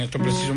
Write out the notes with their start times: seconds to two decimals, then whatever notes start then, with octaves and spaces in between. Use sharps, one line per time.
0.19 F#3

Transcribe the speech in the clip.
estos precisos